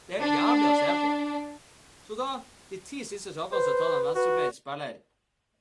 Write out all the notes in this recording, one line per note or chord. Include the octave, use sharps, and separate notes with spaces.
D4
B4 C5
F#4 B4